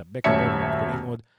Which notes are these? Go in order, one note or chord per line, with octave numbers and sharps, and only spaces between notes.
D#1 F#2 A3 C#5 E5 C#7